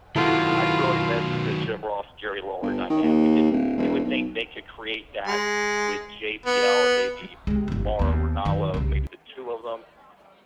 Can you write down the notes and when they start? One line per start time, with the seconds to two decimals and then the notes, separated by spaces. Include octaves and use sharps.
0.16 B2 D#3 F#3 E4 F4 A4 F#5
2.62 G1
2.90 D#3
3.03 D#2
3.51 D1
3.77 E1
4.04 B1
5.27 G#3
6.46 B3
7.47 C3 G#3
7.68 G1 E2
7.99 D#2 B3
8.45 F#2 D#3
8.74 C2 C#3